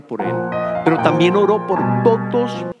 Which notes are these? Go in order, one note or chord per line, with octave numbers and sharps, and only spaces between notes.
A#2 F3 F#5
D#5
E5
F5
F#5
A#2 F3 G5
A5
B2 G3 G#5
F3